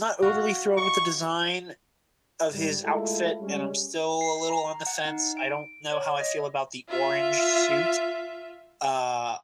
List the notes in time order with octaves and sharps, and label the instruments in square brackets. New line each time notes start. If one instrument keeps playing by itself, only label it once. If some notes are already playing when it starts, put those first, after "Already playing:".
[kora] F#4 F5
[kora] D#5 [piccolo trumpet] C#6
[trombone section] G#2 G3
G#3 A3 E4 F4 A4
G3 G#3 C#4
[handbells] C7
A#5
F#5
D#4
D7
C#5
D#5
[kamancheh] F4 E5